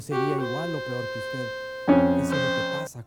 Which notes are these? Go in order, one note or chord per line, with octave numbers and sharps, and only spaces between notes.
F#4 G4
C5
F2 C#4
C5